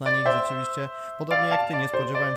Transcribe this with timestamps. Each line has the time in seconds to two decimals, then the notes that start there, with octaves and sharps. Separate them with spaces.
0.06 D5
0.26 C5 E5
1.31 D5 F5
1.51 F5 A5
1.73 D5
1.94 C5
2.15 D5